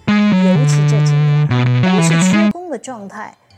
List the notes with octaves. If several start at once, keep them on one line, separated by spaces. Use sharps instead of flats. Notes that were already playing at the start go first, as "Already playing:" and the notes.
G#3
F#3
D3
B2
B2
F#3
E3
E3
F#3
G#3